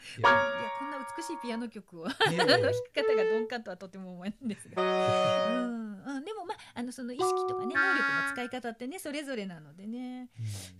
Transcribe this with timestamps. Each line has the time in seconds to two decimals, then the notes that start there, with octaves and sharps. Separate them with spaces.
0.24 C#5 A#5 D6 F6 G#6
2.31 B4
2.99 A4
4.77 F#3 D#5
7.19 F#4 F#5 D6
7.75 C#4 F6 G6 A6